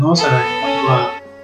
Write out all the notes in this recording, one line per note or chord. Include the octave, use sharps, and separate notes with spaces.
B3 A4
C#4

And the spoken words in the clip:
¿no? O sea, en cuanto a